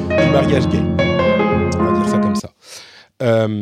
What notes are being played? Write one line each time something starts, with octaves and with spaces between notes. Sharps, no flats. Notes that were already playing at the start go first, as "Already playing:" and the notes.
Already playing: F2 G#3
D#5
D#3 C#5
F2
F2
F2 C#5
C5
G#3
G#4
F2
G#3 F4
G#3